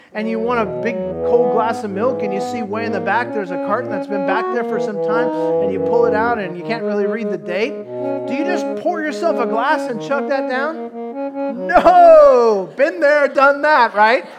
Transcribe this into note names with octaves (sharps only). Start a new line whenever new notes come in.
F#3
E2
B2
F#3
E2
E3
B3
G#2
G#2
E3
B3
G#2
G#2
A#3
A#2
C#4
C#4
A#2
C#4
C#4
F#4
A#3
E3
E3
D#4
E3
F#2
E3
F#2
D#2
D#3
D#3
G#3
G#3
G#3
G#3
G#3
B2
C#4
C#4
G#3
G#3
G#3
G#3
C#4
C#4
C#4
D#3
A#3
C#4
A#3
A#3
A#3
C#4
C#4
F#3
F#3
C#4
C#5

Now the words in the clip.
and you want a big cold glass of milk and you see way in the back there's a carton that's been back there for some time and you pull it out and you can't really read the date. Do you just pour yourself a glass and chug that down? No, been there, done that, right?